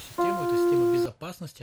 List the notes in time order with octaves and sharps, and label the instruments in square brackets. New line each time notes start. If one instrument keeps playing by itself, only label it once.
[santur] F4